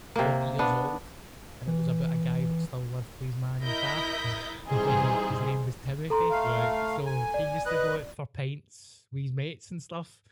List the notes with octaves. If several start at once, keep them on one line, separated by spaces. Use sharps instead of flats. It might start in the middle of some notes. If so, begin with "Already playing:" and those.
C3 A#3
B3 D4
E3
E4 A#4 D#5 G6 A#6 B6
E3 G3 C4 D#4 G#4 C5
A4 A#5 C6
A3 F5
G#5
D5
B4 D#5 F#6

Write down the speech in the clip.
40 years old. And it was about a guy that still lived with his man and his dad. and his name was Timothy. Right, So he used to go out for pints with his mates and stuff.